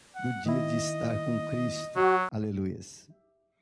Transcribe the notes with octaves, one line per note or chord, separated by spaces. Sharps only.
F#5
D#3 E4 D#5
F#3 F#4